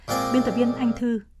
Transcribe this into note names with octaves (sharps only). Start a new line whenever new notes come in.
A#2 G#3 C4 D5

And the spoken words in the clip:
Biên tập viên Anh Thư